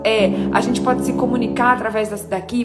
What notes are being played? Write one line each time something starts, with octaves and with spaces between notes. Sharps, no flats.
C#2 G3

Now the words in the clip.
É. A gente pode se comunicar através daqui?